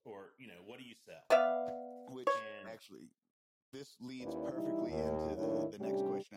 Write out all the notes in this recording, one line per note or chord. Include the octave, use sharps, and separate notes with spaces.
B3 D5 E5 F5
C#5
D#2 C#4 E4 B4 D5
E3 G3 D#4 E4
D#2
D#2 A2 D#3 D4 E4 C#5
A2 C3 G3 C#4 D4 G4